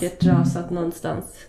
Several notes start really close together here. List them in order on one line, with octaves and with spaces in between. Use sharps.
F3 C4 B3 C#3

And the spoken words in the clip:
säkert rasat någonstans.